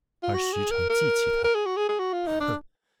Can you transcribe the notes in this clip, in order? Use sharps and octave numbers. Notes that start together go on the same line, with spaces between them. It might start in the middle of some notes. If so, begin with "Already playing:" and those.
F4
F#4
G#4
A#4
A#4
A#4
G#4
F#4
G#4
G#4
F#4
F4
D#4
D4